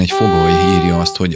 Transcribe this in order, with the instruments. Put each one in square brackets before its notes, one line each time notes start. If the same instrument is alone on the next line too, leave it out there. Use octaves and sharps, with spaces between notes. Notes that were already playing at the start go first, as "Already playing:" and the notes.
[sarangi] G4